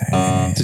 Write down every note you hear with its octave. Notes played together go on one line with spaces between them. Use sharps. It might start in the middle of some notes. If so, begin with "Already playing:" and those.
F#2